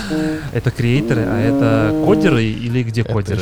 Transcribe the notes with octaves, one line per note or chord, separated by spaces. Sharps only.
D#3
G#2
A#2
G#2
F#2
A#2
C#3
C#3
D#3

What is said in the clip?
Это креаторы, а это кодеры или где Это кодеры?